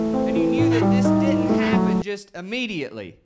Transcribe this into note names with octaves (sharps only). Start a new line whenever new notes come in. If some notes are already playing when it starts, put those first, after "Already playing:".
Already playing: E3 A3
C4
E3
A2
G3
D#4
D#4
A3
F#3